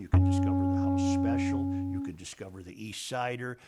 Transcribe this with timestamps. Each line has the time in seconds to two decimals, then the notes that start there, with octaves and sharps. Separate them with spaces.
0.13 F#2 C#4